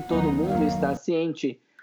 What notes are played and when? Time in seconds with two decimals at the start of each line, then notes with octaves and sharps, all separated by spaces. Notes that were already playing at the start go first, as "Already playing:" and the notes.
Already playing: F#5
0.10 D#2 D#3 F#3 B3 D#4
0.43 F#5
0.48 F#2 D#3 F#3 A#3 F5